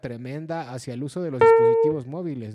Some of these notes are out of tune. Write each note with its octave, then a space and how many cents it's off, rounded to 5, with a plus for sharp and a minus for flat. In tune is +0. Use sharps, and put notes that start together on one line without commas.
A#4 -45